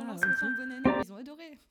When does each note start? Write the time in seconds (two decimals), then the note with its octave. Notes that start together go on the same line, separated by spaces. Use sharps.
0.23 G6
0.85 C4 G4 D5 A#5